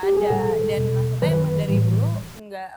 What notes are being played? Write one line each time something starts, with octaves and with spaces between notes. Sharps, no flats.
G4
G#4
A#2 G3 A4
E2 B2 G3
F#2 D#3 F#3 B4
A2 E3 G3